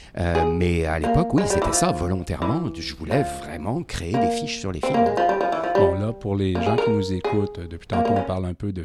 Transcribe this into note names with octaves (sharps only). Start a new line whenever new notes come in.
G#4
A#3
G#3
G3
E3
F3
E3
F3
A#3
C4
A#3
G#3
F3
G3
F3
E3
F3
G3
A#3
G#4
A#4
G#4
A#3
A#3
C#4